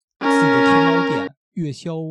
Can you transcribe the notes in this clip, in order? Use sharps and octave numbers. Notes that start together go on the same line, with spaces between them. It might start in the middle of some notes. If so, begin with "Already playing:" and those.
C#4 A#4